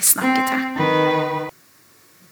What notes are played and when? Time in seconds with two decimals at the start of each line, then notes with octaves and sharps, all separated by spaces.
0.21 C4
0.76 D#3 B4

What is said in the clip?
snakker til.